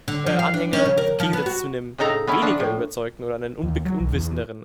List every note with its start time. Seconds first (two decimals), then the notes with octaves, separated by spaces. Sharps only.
0.08 D3
0.26 F3
0.39 F5
0.54 D4
0.73 C#4
0.85 C#3
0.97 A#4
1.20 F3
1.33 B3
1.46 F#4
1.98 A2 C#3 D#4 A4 A#5
2.27 B3 C#4 E4
2.42 F3 D4 A5
2.60 A2
3.63 D#2
3.85 F#3
4.00 B1
4.12 E2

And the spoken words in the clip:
äh, Anhänger im Gegensatz zu einem weniger überzeugten oder einem Unbe unwissenderen?